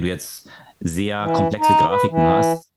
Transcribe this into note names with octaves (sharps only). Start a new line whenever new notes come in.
E3
D#4
B4
E3